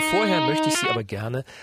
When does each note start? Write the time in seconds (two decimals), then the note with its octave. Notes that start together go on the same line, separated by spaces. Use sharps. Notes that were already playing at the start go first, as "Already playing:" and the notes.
Already playing: D#4
0.75 F4
0.84 F#4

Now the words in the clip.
Vorher möchte ich Sie aber gerne